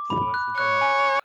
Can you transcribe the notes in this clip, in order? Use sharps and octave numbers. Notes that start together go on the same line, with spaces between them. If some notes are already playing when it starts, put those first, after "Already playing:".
Already playing: D6
B5
F#6
C#5 F#6
G#5